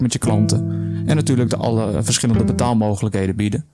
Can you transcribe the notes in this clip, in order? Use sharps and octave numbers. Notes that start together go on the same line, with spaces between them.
G#2 E3
F2 G3